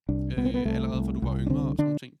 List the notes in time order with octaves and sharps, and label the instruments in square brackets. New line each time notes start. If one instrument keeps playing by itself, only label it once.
[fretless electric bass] C2 D4
C2 B3
C4
B3
C2 A3
C2
C2
D4
D3 C4
D3 D4